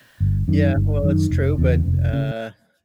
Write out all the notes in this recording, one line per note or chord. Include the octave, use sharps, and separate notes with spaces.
G1
F#2 D#3
G1
F#2 D#3
F1
E2 C#3
F1
C#3